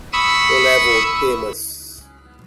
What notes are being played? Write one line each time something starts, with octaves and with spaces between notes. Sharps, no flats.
B5 C#6 D#6 E6